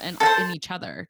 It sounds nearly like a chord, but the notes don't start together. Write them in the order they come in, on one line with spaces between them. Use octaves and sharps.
A4 A5 C5